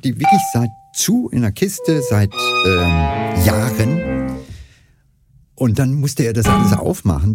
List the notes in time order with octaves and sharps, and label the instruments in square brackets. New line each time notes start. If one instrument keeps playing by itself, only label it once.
[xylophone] G5
[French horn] B4
[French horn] B2 [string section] D#6
[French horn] C#3
[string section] A2
[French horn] C5
[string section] C2
[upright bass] E3 G3 [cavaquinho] G#4 F#5 D6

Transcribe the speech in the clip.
die wirklich seit zu in der Kiste seit ähm, Jahren. Und dann musste er das alles aufmachen.